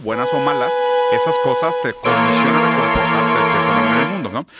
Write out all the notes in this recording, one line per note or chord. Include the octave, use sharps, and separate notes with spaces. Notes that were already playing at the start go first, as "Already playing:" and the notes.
B4 G#5
E3 A#3 A4 C#5 C6 D7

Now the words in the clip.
buenas o malas, esas cosas te condicionan a comportarte de cierta manera en el mundo, ¿no?